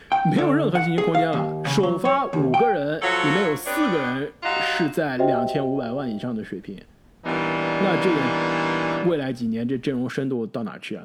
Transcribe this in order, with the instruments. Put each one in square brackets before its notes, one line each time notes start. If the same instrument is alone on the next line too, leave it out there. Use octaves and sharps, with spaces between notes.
[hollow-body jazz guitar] G5
D3
F#5
G#4
F5
D#2
C#3
F#3
C#5
D#2
G5
[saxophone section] F3 F#3 F#4 A4 C#5 F5
B3 C4 D4 G4 B4 C#5
F#3 G3 D#4 F4 F#4 F5
[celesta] F#4 G4 C5 D#5 E5 G5
[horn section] A#2 E3 G3 B3 D4 D#4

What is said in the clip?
没有任何薪金空间了。首发五个人里面有四个人是在两千五百万以上的水平，那这个未来几年这阵容深度到哪去啊？